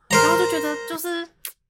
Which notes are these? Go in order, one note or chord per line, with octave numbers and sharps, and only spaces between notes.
A#4 C5 A#5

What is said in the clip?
然后就觉得就是